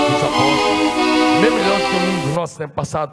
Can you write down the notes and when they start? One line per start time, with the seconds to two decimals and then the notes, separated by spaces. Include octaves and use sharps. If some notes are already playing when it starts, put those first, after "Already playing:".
Already playing: D4 F#4 A4
0.30 B3 D#4 G#4 C6
0.94 B3 D#4 F#4
1.60 C4 E4 G4